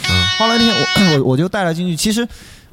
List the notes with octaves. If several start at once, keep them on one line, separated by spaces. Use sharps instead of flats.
F#4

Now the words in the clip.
嗯。后来那天我 我我就带了进去，其实